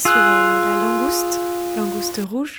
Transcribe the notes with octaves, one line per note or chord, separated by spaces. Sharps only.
F4 G#4 E6 F#6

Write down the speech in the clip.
sur la langouste. langouste rouge,